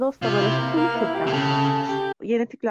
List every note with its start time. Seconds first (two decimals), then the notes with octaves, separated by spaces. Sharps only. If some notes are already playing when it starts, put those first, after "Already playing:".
0.22 C3 F4
0.39 E4
0.58 A#3
0.77 A#3
0.96 E4
1.14 G4
1.27 C3
1.32 C#3 A4
1.88 G4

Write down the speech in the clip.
dostla böyle konuşurken hiç genetikle